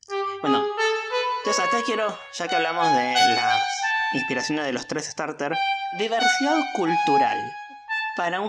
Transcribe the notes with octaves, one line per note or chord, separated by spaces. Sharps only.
G4
G#4
A4
B4
C#5
F#5
G#5
F#5
G5
A5
G5
F#5
G5
G#5
A5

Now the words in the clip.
bueno, entonces acá quiero, ya que hablamos de las inspiraciones de los tres starter, diversidad cultural para un